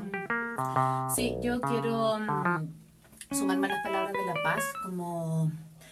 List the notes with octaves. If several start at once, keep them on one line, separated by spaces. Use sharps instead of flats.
G4
A#3
C3
C3
B1
C#3
D3
F3
C#4
G#5
E4
B4
D5
C#5
E6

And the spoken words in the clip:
Mm. Sí, yo quiero mm, sumarme a las palabras de La Paz como